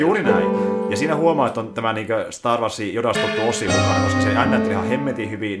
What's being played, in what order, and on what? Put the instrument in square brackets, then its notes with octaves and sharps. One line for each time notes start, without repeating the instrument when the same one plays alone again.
[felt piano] G3 A3 B4
[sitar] G#3
[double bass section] G2 C4 [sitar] C#4 D#5
[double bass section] A3